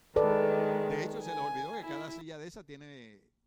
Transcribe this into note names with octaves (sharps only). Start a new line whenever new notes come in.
D#3 G#3 A4 B4 D5
G#5
E4